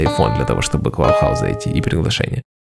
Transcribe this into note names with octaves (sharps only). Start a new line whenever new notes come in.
D4
G#4 D#5